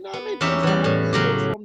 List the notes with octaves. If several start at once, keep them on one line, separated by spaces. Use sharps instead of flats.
B3
E2 C#4 D#4 G4 E5
E3 G3
A2
C#3 F#3 G4